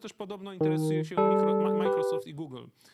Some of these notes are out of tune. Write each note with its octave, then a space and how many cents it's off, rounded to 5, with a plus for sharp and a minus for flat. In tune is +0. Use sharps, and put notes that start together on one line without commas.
D#3 +10 A#4 +0
G3 +0 A4 -20
G4 +0 B4 +0